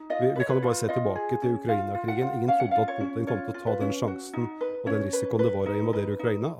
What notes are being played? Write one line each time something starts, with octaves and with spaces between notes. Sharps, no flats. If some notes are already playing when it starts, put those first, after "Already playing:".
Already playing: D#4
F4 D#5
B4
C#5
B4
F4
F4 D#5
G#4
C#4
F4 F5
F4
F#5
F4
C#4 F5
F#5
F4 F5
C#5
C#4
F4 C#5
F4
B4
C#4
F#4
D#4
B4
C#4 C#5
B4
B4
D#4
B4
D#4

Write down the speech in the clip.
Vi, vi kan jo bare se tilbake til Ukraina-krigen. Ingen trodde at Putin kom til å ta den sjansen og den risikoen det var å invadere Ukraina.